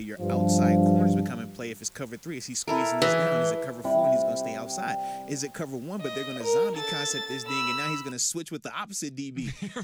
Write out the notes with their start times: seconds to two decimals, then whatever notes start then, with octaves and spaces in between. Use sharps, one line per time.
0.19 G2 F3
2.68 E4 A4 A#4
3.02 E3 G#4 A5
3.84 C3 G3 E4 B5
6.01 D#5
6.43 A#4
6.75 A4 A6
7.46 B5 E6